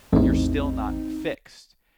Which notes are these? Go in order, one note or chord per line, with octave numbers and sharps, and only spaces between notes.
A1 E2 C4 D#4